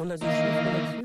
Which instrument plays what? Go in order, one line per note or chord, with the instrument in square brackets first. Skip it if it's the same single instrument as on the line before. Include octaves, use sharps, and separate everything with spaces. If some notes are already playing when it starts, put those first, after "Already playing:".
[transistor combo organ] D#3 E3 A#3 [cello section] A#4 D#5 F5